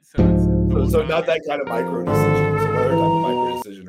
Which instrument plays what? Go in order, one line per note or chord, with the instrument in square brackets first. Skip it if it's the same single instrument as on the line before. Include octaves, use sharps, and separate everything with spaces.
[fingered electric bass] C2 G#2 F3
[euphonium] F2 [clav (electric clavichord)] A#4
[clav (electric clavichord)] G#1 D3 [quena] A4
[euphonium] E3 [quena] A#5
[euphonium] B2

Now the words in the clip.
So it's. So, so not that kind of micro decision. So what other type of micro decision